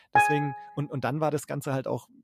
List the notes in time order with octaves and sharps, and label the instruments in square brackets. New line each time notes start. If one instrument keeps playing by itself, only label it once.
[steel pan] G#5